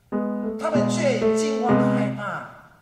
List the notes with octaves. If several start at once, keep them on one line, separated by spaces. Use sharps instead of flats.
G#3 B3
A3
B2 G#3
A3
C3 G#3 B3